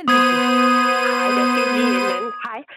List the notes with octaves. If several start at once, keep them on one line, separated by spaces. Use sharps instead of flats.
B3 C5 D#6 G#6 D#7